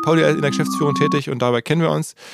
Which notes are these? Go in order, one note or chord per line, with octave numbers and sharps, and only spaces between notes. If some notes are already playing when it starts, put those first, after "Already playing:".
Already playing: E4 D#6
G3
C4
D6
F#3 C#6
A3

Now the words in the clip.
Pauli in der Geschäftsführung tätig und dabei kennen wir uns.